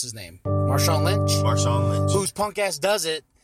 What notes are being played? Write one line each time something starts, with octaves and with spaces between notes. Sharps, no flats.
G2 D3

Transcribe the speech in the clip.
his name, Marshawn Lynch, Marshawn Lynch. whose punk ass does it,